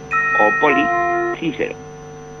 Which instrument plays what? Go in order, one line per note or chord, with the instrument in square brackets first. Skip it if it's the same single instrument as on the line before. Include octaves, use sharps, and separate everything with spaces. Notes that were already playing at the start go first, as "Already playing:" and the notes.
[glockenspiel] E6 A#6 D#7
[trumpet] F4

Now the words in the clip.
o Poli Cícero.